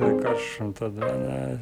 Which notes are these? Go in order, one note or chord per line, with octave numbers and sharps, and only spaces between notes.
G#2 D#3 G3 C4 G#4 C5
A#4 D5
C5 D#5